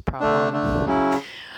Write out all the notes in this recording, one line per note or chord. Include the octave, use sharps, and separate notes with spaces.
D3 A3 D4
D3 A3 D4
C#3 F#3 C#4 E4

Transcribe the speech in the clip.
problem,